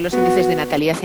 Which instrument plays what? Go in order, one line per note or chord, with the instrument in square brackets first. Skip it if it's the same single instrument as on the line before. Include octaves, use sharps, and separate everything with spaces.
[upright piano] B3 [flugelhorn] F#4